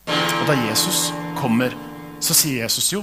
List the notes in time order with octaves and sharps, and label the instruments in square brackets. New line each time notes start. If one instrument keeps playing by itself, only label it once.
[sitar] E2 A#2 D3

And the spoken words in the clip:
Og da Jesus kommer, så sier Jesus jo,